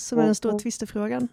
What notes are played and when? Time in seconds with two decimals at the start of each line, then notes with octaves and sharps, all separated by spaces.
0.16 D#3
0.47 G#3